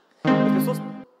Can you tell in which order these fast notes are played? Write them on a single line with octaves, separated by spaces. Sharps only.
D#3 C4 G#3